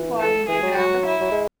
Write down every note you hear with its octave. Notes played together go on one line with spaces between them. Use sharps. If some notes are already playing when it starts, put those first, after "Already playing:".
Already playing: E3
A4
E3 G#4
F#3
F#3 F#4
E4
F#3
G#3